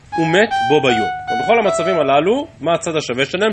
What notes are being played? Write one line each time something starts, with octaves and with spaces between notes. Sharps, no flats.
G#5
G5
F#5
F#5
E5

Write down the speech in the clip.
ומת בו ביום. בכל המצבים הללו, מה הצד השווה שלהם?